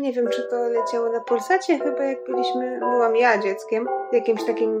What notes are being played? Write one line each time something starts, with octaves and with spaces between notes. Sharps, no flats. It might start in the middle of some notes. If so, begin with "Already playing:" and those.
G4 B4 D5
C5 E5 B5
C5 G5 C6
F#4 B4 E5
F#4 B4 F#5
A4 D5 F#5 B5
A4 E5 B5
G4 C5 G5 C6
E4 A4 E5 A5 C6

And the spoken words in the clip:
Nie wiem, czy to leciało na Polsacie, chyba jak byliśmy, byłam ja dzieckiem, jakimś takim